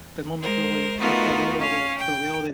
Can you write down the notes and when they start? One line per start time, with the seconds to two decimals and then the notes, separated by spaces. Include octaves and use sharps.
0.40 G#3 A#4 C5
0.98 A3 B3 D#4 F4 F#4 A#4
1.57 C#4 F5
1.97 G5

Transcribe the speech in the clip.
termómetro, güey, está hasta arriba, güey, rodeado de